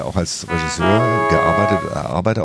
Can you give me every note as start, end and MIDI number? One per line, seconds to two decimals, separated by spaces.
0.49 0.72 59
0.80 0.94 58
0.80 1.77 64
0.80 1.77 68
0.99 2.02 73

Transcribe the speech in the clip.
auch als Regisseur gearbeitet oder arbeite